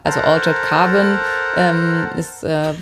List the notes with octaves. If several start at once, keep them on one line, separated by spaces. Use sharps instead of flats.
A4 A#4 C5 F#5 A5 A#5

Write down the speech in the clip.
also Altered Carbon ähm, ist äh,